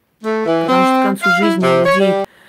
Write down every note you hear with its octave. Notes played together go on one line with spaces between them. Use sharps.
A3
E3
C4
F5
E4
C3
C#5
G3